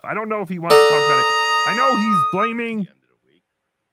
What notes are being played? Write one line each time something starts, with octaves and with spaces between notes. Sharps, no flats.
A4 D5 F#5 A#5 D#6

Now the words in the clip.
I don't know if he wants to talk about it. I know he's blaming